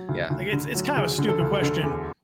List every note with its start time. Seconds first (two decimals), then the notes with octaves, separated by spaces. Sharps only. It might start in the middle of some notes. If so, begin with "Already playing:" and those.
Already playing: F#3
0.09 D2
0.30 D2
0.53 D3
0.74 F#3
0.96 D2 G#4
1.18 D3
1.28 A4
1.40 D2
1.62 D3 A4
1.83 E2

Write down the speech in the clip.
Yeah. Like it's it's kind of a stupid question,